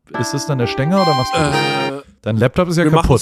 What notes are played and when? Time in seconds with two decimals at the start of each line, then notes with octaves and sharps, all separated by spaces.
0.14 D4 E4
0.61 G4
0.96 G5 C6
1.52 G#2 D#3 D#4 F4 G5 A#5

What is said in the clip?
Ist es dann der Stänger oder machst du das? Äh, Dein Laptop ist ja wir kaputt.